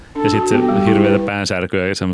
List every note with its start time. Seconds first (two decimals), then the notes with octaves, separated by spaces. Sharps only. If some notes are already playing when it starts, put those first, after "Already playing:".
0.16 D4 A4
0.34 F#4
0.51 B3 G4
0.69 G3
0.87 E4
1.04 B4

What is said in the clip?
ja sitten se hirveätä päänsärkyä, ja